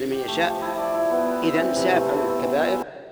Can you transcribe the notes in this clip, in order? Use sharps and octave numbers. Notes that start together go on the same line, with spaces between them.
G4
A3
F3
E4
D5
E4
B3
B4
C4
E3
C3
A3
A4
B3
E3
F4